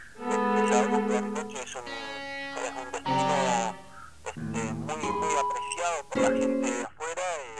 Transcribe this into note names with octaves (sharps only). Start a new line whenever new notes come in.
G#3 B3 A4
C#4
C#3 F#3 C4 F#4 G4 D5 A#5
D#2 A2
G#4 B5
A#3 B3 C#4 F#4 G#4 C5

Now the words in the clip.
Este, sabemos que Bariloche es un, es un destino este, muy muy apreciado por la gente de afuera